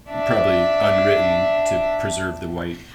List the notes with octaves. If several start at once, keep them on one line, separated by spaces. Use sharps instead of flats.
D4 E5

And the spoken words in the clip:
probably unwritten to preserve the white